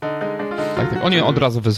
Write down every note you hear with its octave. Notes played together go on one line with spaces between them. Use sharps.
D3 D#4
G#3 D#4
G#3 D4
F4
D3 D#4
F#3 F4
F#3 F#4
A#2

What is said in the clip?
Tak, tak. Oni od razu